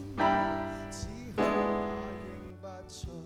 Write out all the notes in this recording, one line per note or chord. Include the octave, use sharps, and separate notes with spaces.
G3 D4 E4 G5 A#5 B5
G#3 B3 D4 E4